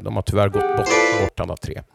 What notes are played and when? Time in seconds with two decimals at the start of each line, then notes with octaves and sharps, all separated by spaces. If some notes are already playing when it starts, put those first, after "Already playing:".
0.53 G4 G#4 F#5
0.86 E4 F4 A4 B4 C5 D5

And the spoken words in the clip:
De har tyvärr gått bort, bort alla tre.